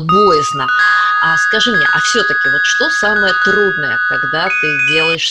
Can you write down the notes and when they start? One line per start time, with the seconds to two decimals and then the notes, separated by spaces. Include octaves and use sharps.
0.09 D#6
0.68 F#6
0.79 G#6
0.89 F#6
1.74 G#6
1.86 F#6
2.45 G#6
3.03 G#6
3.16 F#6
3.30 D#6
3.42 F#6
4.47 C#7
4.50 D#7
4.79 D#7
4.88 F#7
4.96 D#7